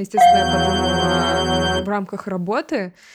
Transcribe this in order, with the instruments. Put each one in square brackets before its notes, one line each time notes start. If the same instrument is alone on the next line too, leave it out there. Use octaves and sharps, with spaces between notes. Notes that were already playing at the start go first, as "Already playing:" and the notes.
[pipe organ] E2 F#3 G6 [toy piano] F5 F#5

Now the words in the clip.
Естественно, я подумала в рамках работы,